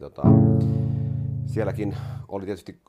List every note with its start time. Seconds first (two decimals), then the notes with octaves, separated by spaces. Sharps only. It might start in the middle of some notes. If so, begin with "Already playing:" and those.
0.24 F2 A2 C#3